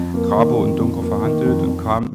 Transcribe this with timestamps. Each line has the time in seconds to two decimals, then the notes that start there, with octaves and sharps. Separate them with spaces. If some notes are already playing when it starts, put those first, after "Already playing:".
Already playing: F2
0.14 A#3
0.37 D#3
0.59 F2
0.80 F2
1.02 A#3
1.24 D#3
1.46 F2
1.68 F2